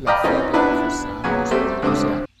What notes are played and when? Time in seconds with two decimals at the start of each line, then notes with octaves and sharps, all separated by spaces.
0.07 D5 D#5 F5 G5 A#5 B5
0.24 E3 C4 C#4 D#4
0.53 B3 D4 E4 B4
1.24 A#2 C#3 F#3 B3 G#5
1.51 G3 A3 C4
1.82 C#2 D3 C4 E5 D6 D#6